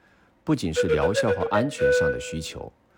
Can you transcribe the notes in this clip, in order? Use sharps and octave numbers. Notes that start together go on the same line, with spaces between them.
B4
A#4
B4
C#5
B4
A#4
D#5
B4